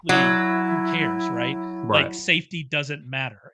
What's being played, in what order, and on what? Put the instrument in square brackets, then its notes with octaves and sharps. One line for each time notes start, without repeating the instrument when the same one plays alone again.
[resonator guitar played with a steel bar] F#3 [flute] E4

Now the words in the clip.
league, who cares, right? right. Like safety doesn't matter.